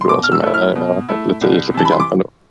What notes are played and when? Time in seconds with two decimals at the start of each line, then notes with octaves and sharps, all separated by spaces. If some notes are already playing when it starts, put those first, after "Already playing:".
0.01 C6
0.09 B2 D6
0.23 F6
0.32 E6
0.42 A3 E4
0.54 F6
0.75 B2
1.09 A3 E4
1.41 C2
1.74 C3 E3 A5
1.85 B5
1.92 C6
2.00 D6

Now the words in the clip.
då, som är eh, lite ytligt bekant ändå.